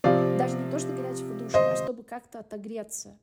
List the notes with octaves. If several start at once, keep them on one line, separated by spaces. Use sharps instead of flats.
C3 F3 C4 D5 F5
C5 D#5